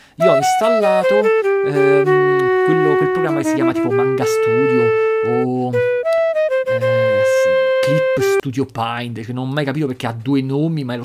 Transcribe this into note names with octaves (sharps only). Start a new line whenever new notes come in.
E5
F#5
E5
D#5
C5
A4
G4
G4
F#4
E4
D#4
E4
E4
G4
A4
B4
E5
D#5
C5
C5
C5
G4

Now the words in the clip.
Io ho installato ehm, quello, quel programma che si chiama tipo Manga Studio o eh, Clip Studio Paint, che non ho mai capito perché ha due nomi, ma è lo